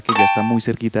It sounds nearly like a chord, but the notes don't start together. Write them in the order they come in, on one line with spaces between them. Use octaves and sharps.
D#6 C#6 A5 G5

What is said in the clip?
que ya está muy cerquita